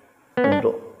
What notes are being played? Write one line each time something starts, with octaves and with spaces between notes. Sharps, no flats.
B3
C#4
D4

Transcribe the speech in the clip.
untuk